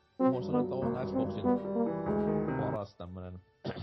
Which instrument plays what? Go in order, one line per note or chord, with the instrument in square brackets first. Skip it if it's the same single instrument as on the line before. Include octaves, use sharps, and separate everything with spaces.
[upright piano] F#3 [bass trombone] C4
[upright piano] G2
[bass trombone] B3
[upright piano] F#3
[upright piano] G#1 [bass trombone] A#3
[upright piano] G2
[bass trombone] C4
[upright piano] G#1
[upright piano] G3 [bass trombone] B3
[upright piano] G3
[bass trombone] A#3
[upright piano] E3
[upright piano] D2 [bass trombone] G#3
[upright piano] D#3
C3